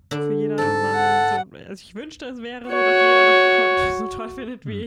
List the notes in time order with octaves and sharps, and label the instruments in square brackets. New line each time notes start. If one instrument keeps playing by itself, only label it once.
[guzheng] D3 D4
[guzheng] G#2 C4 [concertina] A4
[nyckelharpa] F#5
F#4 C#5